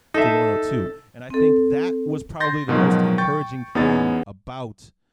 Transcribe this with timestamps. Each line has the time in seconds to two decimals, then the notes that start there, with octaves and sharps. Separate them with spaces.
0.14 D#4 A4 E5
1.30 C4 A4
2.40 C6 G6 A6 A#6
2.68 G#2 B2 D#3 F3 F#3
3.18 G5 C#6 G6 A6
3.75 E2 B3 C#4 D#4 G#4 A6